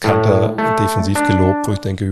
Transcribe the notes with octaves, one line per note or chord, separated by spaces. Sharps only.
A2
A3
D4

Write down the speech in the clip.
Kanter defensiv gelobt, wo ich denke,